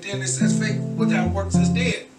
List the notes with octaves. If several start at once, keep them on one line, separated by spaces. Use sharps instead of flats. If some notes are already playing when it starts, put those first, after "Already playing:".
C3
E3 A3
C3
E3 A3
F2
C#3 F3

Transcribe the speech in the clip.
then it says faith without works is dead.